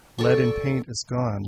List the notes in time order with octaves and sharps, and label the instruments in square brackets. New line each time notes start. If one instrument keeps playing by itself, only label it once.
[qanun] A4 D5 C#6